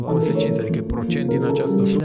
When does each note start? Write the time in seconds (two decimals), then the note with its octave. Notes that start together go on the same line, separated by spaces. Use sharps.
0.08 E3 A4
0.22 A#4
0.28 A3
0.35 C#5
0.48 F3
0.69 F2
0.88 A#3
1.08 F3
1.29 C#3 A#4
1.49 C#3 A4
1.69 G3